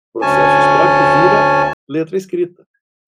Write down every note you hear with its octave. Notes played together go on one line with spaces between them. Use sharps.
D2 C#4 G#5 A5